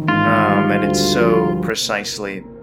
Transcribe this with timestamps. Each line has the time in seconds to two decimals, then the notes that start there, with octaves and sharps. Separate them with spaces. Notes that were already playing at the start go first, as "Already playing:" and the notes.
Already playing: A1 D#3
0.08 G#2 F4
0.45 G3
0.83 D2
1.19 F3